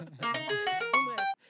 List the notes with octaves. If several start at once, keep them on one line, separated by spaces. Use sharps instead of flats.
A#3
D#4
G#4
F#4
A#4
C#6
G5